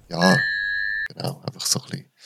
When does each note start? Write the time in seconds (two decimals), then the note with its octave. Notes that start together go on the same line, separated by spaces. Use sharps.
0.22 G#6
0.30 A6
0.38 A#6